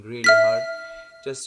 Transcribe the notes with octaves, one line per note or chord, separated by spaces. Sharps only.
E5 F6 B6